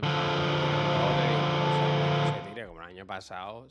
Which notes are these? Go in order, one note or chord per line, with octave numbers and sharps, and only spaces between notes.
D3 F3